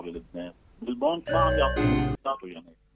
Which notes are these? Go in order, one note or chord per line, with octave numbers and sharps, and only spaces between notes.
B1 C#5 D5 F#6 G6
A#1 A2 C3 D4 F4 G#4 F#5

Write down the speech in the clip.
بلبنان. بالبنك ما عم يعطوه مصروفاته يعني.